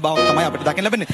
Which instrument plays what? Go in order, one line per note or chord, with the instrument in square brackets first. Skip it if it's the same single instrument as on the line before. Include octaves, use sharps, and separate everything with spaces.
[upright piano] F#2 F3 B3 F4 [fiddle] D#5